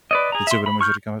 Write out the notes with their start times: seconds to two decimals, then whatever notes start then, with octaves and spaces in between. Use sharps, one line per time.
0.11 B4 D5 D#5
0.32 G#4 A#5
0.47 E5 C6
0.66 B5
0.81 C#6 F6 G6